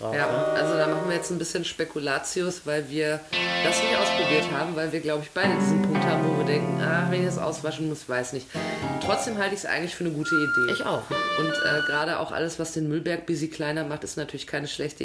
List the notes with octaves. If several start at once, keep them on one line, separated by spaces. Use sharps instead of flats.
D#3 D4 D#4 F#4 G4 D#5
F2 F3 A3
D3 F#3 G3 B3
C#3 F3 A3 B3 G4
A3 A#3 D#4 E4 G4 G#4
F2 C#3 D#4 G4 A4
C#5 F5 G5
F6
D5
F#6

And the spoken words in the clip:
drauf. Ja, Ja. also da machen wir jetzt ein bisschen Spekulatius, weil wir das nicht ausprobiert haben, weil wir, glaube ich, beide diesen Punkt haben, wo wir denken, ah, wenn ich das auswaschen muss, weiß nicht. Trotzdem halte ich es eigentlich für eine gute Idee. Ich auch. Und äh, gerade auch alles, was den Müllberg busy kleiner macht, ist natürlich keine schlechte